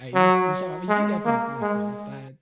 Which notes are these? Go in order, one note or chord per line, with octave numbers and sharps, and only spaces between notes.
F#3
G#3
A#3
G#3